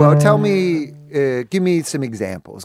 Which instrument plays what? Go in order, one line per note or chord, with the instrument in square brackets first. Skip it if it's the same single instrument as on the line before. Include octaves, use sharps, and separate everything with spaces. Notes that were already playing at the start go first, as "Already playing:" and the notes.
Already playing: [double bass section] D3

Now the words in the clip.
well? Tell me, uh, give me some examples.